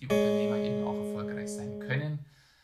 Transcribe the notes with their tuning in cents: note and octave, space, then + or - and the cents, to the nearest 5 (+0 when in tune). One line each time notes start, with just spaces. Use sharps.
G#3 +0 C#5 +25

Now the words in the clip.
die Unternehmer eben auch erfolgreich sein können.